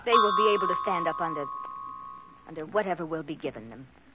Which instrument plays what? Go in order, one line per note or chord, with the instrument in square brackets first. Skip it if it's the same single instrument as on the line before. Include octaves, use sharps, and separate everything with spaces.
[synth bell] C6 C#6 D#6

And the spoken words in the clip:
They will be able to stand up under. under whatever will be given them.